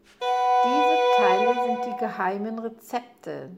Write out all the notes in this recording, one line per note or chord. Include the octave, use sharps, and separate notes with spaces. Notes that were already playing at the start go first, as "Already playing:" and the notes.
B4 F#5